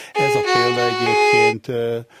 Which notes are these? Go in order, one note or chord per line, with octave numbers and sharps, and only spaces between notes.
G#4
F#4
F#4
G#4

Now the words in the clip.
Ez a példa egyébként